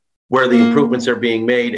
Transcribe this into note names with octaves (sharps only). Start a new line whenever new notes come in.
A#3